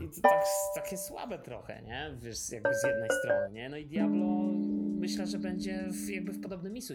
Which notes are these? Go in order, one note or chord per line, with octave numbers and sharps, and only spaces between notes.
D5 G5 B5
C#5
C#5
C5
D5
G#3 D4